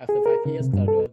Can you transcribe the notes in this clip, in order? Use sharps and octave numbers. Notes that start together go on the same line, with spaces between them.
G#4
A#4
C#3
C3
G2
A4